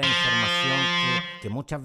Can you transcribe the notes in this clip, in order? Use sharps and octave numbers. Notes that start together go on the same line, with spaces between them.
F3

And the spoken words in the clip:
a información que, que muchas